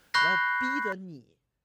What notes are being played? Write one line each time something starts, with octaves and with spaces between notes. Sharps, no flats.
B5 C#6 F#6 G6 A#6 C7